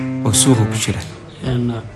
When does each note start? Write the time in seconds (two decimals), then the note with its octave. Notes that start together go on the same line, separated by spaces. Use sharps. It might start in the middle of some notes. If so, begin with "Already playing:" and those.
Already playing: C3 C4
0.33 C3 C4
0.54 A2 A3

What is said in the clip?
oo suuqa ku jira.